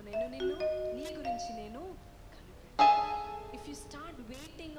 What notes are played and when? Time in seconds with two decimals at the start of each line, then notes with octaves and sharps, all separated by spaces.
0.13 E5
0.40 F#4
0.60 D#5
1.25 F5
2.79 G#4 A4 E5 G#5 A5